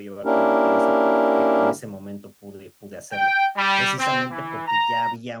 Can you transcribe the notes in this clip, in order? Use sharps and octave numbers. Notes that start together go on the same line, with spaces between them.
A#3 C#4 D4 E4 G4 A#4
G5
G3
C4
E3
A#5